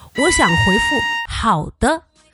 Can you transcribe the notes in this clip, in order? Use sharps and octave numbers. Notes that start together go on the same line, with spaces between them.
B5
A#5